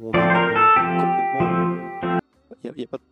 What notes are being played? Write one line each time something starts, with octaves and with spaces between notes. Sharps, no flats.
F3 A3 C4 D5
C5
A#4
A4
F3 A3 C4 G4
F3 A3 C4
F3 A3 C4